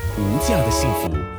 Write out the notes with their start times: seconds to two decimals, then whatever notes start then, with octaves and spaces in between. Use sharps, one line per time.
0.13 E4 G#4 C#5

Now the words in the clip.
无价的幸福，